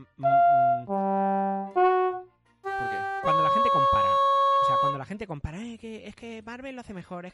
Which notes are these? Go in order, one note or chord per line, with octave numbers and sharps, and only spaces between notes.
F5
G3
F#4
G4
C#5